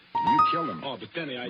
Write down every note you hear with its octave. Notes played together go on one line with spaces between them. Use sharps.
A#5
A#5
D#6